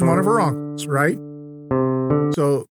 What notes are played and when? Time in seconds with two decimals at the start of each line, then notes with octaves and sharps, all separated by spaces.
0.02 C3
0.13 D3
1.71 C3
2.10 D3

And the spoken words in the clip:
one of her uncles, right? So